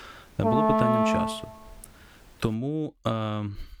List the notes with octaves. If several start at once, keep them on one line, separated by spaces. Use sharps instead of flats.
A3